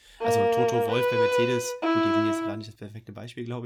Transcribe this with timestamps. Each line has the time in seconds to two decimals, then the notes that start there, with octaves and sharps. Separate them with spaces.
0.21 A#3
0.91 B4
1.82 E4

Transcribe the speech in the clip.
Also Toto Wolf bei Mercedes, gut, die sind jetzt gerade nicht das perfekte Beispiel, glaube